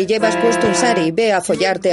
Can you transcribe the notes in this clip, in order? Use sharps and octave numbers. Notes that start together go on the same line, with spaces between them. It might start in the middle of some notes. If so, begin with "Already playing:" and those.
F3 E4